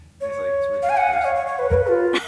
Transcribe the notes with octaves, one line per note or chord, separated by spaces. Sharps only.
C#5
F5
G#5
F#5
F5
C#5
C#5
C#5
B4
A#4
B4
F4